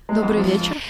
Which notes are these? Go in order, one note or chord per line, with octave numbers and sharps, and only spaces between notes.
G#3
F2
F3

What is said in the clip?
Добрый вечер.